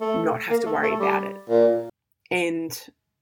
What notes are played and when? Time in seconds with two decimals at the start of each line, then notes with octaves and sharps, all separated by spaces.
0.01 A3
0.50 A#3
0.66 A3
0.83 A3
1.00 G3
1.49 A#2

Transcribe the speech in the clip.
not have to worry about it. And